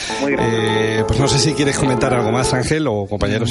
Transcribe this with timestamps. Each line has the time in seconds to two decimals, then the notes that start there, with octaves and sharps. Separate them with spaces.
0.09 A2 A4
0.32 F3
0.38 A4
0.53 F3 G#4
0.68 A4
0.76 A2
0.97 A2 A4
1.19 F3 G#4
1.27 A4
1.41 F3
1.63 A2
1.77 G#4
1.86 A2 A4
1.98 F4
2.06 F3 F#4
2.14 G#4
2.29 F3
2.44 A4